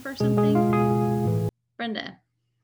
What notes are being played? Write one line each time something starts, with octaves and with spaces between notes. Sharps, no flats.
B2 G#3 G#4
G#3 G#4
F4 F5
B2 G#4 G#5
A2 E3